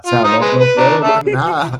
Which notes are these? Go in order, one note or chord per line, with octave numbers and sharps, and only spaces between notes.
F4
D#4 C5 D#6
G#3 B4
B4
D4 A#5
E5 A5